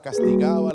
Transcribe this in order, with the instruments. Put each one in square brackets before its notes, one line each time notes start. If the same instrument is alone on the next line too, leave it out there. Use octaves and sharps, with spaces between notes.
[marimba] G#4
B4
A#3
F#4
G3